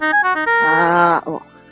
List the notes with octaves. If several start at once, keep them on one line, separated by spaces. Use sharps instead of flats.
D#4
G#5
F#4
D#4
A#4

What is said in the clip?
ああ、お